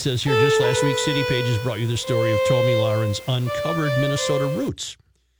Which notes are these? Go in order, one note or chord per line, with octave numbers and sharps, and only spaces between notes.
A4
B4
C5
D5
D5
C5